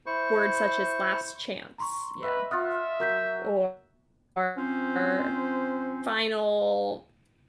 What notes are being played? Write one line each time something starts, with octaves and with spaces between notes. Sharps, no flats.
E4 C5 C#6
A#5 C6 C#6
B4 D#5 E5
F4 E5 F#5 D#6 F6 A6
F#3 A#4 G6 B6
F3 C4 C#4 C5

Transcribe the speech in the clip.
words such as last chance yeah. or, or final